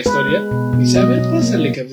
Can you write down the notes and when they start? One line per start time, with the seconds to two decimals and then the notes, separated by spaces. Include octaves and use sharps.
0.06 G#3 B4
0.28 G#3
0.51 B2
0.73 B2
0.96 F#3 D#5
1.19 B2
1.42 A#3